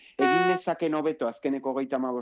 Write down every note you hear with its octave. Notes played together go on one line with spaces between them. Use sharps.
F#4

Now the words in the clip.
Egin nezaken hobeto azkeneko geita